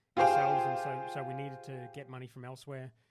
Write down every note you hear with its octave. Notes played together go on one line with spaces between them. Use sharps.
F4 G4 G#4 C5 F5 G5